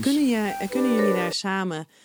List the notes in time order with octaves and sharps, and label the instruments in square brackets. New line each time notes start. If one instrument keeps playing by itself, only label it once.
[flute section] G5
D4 G4 B4
[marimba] A#4 C5 C#5